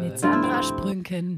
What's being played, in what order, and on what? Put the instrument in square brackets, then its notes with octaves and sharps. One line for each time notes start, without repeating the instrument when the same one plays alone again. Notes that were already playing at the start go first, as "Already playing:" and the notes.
Already playing: [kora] C3
G2 F3 A3 F4
E4
C4
C4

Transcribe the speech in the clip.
Mit Sandra Sprünken.